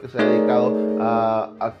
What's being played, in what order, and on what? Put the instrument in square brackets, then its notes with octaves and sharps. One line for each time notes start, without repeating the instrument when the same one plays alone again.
[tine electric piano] A3 D#4 G#4 A#4 C#5 D5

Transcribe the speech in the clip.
que se ha dedicado a